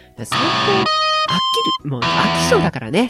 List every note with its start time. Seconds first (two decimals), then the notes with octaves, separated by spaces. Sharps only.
0.32 C2 A2
0.86 D#5
1.29 C6
2.02 E2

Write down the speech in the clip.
散歩、飽きる、もう飽き性だからね。